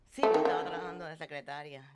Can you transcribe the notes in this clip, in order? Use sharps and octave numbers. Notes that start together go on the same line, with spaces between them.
A3
D#3
D3